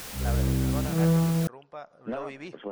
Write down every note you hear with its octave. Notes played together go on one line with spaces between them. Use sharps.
C2
E3